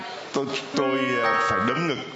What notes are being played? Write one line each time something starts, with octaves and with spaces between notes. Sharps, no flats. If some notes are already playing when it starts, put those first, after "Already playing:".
C#4 C5 C#5
A#4 G5 D#6 E6 G6 A#6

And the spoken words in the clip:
tôi tôi ờ, phải đấm ngực